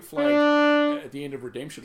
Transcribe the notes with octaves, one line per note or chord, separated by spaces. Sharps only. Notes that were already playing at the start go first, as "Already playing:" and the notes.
D4